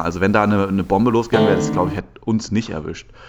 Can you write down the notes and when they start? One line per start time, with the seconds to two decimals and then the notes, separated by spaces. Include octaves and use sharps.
1.34 D3 D#3 A3 C4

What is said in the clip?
Also wenn da eine, eine Bombe losgegangen wäre, das glaube ich, hätte uns nicht erwischt.